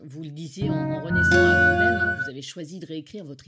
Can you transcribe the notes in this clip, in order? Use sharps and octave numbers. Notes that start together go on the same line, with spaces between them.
C#3 F#3 D#4
F2 A2 F3 F#6
F4 C#5